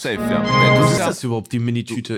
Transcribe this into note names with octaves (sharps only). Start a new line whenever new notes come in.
A#1 A#2 G#3
C2 C3 D#3 G#3 C6